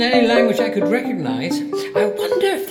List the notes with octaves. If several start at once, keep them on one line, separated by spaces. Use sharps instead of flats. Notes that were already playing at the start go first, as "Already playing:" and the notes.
Already playing: D#4
C4 D5 F5
D5
G4 C5 D#5
D4 B4 D5
D4 B4 D5
C4
C4
D4
G4
G#4 B4 D5
G#4
B4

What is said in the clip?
any language I could recognize. I wonder if